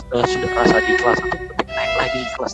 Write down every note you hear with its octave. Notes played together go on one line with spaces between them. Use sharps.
F#4 A#6
E5 F5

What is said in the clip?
uh, sudah rasa di kelas satu pengen naik lagi kelas